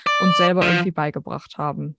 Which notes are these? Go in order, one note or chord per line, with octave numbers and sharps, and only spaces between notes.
D5
F3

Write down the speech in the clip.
uns selber irgendwie beigebracht haben.